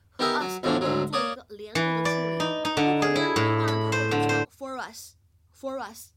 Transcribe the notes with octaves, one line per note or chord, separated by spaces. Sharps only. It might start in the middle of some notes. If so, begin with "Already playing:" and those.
B3 D#4 G4 A#4 E5 G#5
F#3
E2 A2 F3 F#3 D4
D2 G#2 F#3
A#3 C#5 D5 D#6
E3
D5
D#4
D#4
D3
G#4
E4
A2
B5
C5
D3
C5